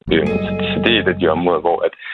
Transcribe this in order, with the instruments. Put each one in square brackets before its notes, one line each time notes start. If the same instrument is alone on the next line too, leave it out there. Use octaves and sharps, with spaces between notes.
[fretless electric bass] F#1 F#3 G3
[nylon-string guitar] G#4 A4 D#5